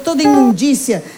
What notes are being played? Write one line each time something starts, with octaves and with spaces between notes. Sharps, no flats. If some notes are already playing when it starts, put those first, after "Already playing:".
G#4
G4